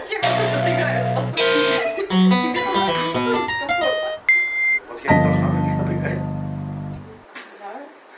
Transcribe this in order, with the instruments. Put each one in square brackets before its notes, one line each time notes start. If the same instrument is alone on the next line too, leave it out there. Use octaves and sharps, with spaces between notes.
[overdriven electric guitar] B1 [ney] E5 [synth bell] F5
[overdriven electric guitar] E4 C5 [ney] A#4 [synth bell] E5 D#7
[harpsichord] F#3
B3
B4
G3
E3
B2
D4
A#5
F5
D#5
[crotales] C7
[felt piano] G1 F3 D#5 A5 A#6 B6